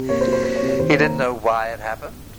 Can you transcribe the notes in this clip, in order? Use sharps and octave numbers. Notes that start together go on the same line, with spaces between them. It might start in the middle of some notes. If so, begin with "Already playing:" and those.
Already playing: C3
A#3 C#5
C5
F#3
C5
C3 C5
C#5
C3
C#5
D#3 C5
C#5
A#3
A#5